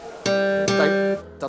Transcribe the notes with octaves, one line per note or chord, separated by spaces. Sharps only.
G3
G3